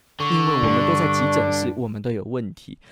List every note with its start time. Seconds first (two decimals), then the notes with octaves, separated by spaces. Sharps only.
0.20 D3 C#6
0.63 G2 D4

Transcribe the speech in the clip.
因为我们都在急诊室，我们都有问题。